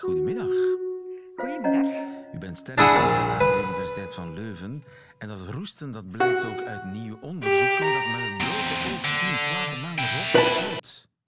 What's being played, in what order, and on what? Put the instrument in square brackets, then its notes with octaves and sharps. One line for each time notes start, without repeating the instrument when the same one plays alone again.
[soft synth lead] F#4
[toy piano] F4 C5 F5
C#4 C#5 D#5 F#5 A#5
[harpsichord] D4 E4 G#4 F#5 B5
A#1
B4
[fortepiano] F#4
[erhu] G4
A#5
[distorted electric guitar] E2 C4
D3
E4 G5
[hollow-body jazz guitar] B4 A5